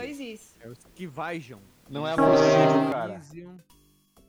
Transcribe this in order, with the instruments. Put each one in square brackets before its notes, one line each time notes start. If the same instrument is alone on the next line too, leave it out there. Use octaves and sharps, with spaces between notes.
[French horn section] C3 D#3 [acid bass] C#4